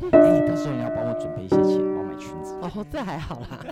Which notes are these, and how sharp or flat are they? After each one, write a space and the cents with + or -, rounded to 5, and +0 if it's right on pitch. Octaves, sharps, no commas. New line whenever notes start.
D4 +30 F4 +25 E5 -35
G3 -45 D4 +40